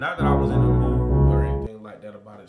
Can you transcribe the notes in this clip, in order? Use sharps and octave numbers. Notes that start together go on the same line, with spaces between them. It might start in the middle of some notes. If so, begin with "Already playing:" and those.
C#2 C#3
B1 B2
C#2 C#3